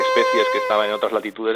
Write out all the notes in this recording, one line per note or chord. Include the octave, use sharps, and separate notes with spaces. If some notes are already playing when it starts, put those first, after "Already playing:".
Already playing: C5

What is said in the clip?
especies que estaban en otras latitudes